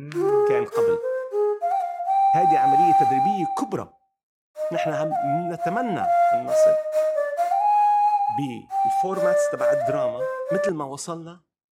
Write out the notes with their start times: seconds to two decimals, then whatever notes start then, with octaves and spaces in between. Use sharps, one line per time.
0.14 F4
0.21 G4
0.29 G#4
0.73 A#4
1.02 C5
1.32 G#4
1.61 F5
1.71 G5
1.81 F5
2.06 G5
4.57 D#5
4.77 F5
4.86 D#5
5.11 G5
5.16 F5
5.60 F5
5.99 G5
6.05 F5
6.49 D#5
6.94 D#5
7.15 D5
7.37 F5
7.52 G5
7.60 G#5
8.71 G5
9.15 D5
9.59 D5
9.81 F5
9.88 D#5
10.18 C5
10.47 D5